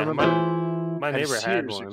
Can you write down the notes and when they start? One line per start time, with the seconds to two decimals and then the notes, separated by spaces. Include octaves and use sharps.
0.19 E3 E4 F4 G#4 C5